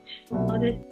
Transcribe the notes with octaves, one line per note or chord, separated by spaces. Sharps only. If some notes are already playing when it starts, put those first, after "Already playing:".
C2 B2 F#3 A#3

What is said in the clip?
而且